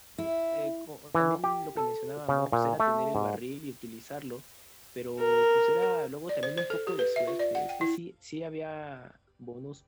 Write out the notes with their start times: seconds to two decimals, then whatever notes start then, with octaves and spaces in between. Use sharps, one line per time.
0.18 E4
1.15 E3
1.44 G4
1.77 A4
2.29 C#3
2.52 A#2
2.80 A3
3.15 G#2
5.19 A#4
6.29 D5
6.43 C5
6.57 C5
6.70 A4
6.87 G4
6.99 B4
7.16 E5
7.27 F4
7.39 D5
7.55 F#5
7.69 G5
7.81 E4